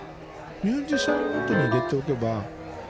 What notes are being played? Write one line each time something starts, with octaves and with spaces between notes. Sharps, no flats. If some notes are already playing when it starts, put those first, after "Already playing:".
G#3 B3 C#5 G6
B3 D#4 G#4
A4
D2 A#2 C#4 F#4
D3 D#3 C4 E4 G4 G6 A6
F4 E5 B5 D6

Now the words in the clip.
ミュージシャンごとに入れておけば